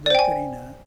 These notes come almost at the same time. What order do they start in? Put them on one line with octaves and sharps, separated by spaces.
D5 C5 G5 G#5